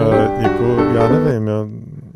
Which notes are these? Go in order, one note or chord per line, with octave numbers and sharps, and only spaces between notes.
G2 G4
G2 F#4
G2 A4
A4
B3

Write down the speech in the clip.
Uh, jako, já nevím, jo.